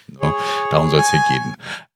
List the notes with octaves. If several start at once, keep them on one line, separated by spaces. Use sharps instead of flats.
G#4 C#5
G#5